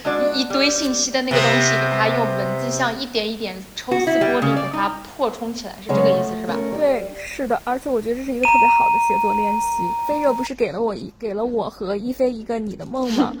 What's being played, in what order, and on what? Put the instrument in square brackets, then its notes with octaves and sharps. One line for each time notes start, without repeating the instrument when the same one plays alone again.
[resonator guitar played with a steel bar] G#3 D4 F#4 D5
G3
[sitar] C3 B3 C4
[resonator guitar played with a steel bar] F#4
E4
G3
C#3
D5
D#4
[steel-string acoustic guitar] C#3 F#3 G#3 A3 C#4 C#5
F3 A3
A3 C#4 A#4
G3
[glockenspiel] A#5 D#7